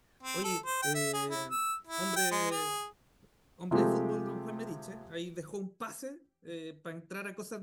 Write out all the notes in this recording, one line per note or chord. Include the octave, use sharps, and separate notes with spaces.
C4
A4
C5
G5
E5
G#4
E4
E6
E4
G5
G#3
G#4
C3 F3 G#3 A3 G4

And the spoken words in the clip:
Oye, eh, hombre, hombre de fútbol, don Juan Meriche, ahí dejó un pase eh, para entrar a cosas